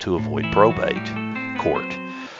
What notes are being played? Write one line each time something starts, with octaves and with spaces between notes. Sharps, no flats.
A2
E3 E4
F#3
F#3 F#4
A2 G3 G4
A3 A4
A2 C4 C5
B3 B4
F#3 C4 C5